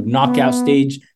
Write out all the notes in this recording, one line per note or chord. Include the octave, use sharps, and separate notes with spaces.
B3